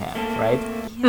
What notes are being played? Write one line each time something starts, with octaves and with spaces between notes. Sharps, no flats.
A3 A#3 C4 A4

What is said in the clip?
have, right? Yeah.